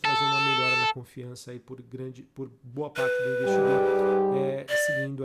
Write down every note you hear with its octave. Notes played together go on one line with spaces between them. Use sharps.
A4
B4
G#2 G3 G4
D5